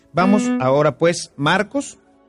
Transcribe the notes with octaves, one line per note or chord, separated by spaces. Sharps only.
B3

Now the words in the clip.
Vamos ahora pues, Marcos,